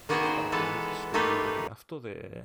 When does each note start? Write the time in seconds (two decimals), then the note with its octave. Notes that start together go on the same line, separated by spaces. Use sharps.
0.09 D#3 A#3 B3 F#4 G#4 G5
0.23 C5
0.52 E3 G#3 B3 A4 B4
1.14 A3 A#3 D#4 F4 G4 B4